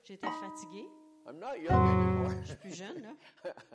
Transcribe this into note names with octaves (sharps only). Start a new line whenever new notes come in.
D#4 B5
F2 A2 C#3 F#3 F#4 C5